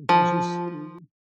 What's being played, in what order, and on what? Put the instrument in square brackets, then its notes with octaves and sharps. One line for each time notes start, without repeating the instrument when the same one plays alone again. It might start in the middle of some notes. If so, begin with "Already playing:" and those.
[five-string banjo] F3